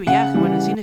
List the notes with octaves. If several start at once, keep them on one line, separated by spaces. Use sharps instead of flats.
C#3 F#5
E3 G3